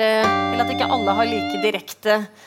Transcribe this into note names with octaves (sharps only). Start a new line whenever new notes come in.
F#2 D4 G4 F5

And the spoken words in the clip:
eh, Eller at ikke alle har like direkte